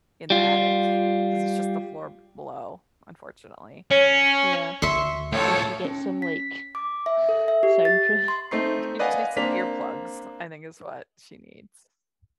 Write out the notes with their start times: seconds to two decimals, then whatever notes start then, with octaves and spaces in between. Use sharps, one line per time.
0.30 G3 F4
3.91 C#4 C#5
4.82 D2 E5 C6 C#6
5.32 A2 F3 A4 C#5
5.85 C#4
6.22 B6
6.75 D6
7.06 E5
7.29 A4
7.48 E5
7.63 G4
7.85 A6
8.28 C6
8.51 A3 C4 D#4 C7
8.99 B4 D5 D#5 F5 F#5 G#5
9.37 A#3 C4 D4 B6 F7